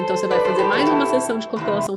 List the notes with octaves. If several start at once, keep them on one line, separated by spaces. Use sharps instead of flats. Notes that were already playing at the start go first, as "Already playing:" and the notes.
Already playing: A4 C5
B4 D5
A4 C5
G4 B4
E2 B2 F#4 A4
E4 G4
E2 C3 E3